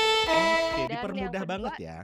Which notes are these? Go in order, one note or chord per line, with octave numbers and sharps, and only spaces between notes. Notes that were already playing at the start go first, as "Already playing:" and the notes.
Already playing: A4
E4